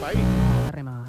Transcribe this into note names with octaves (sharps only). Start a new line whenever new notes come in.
B1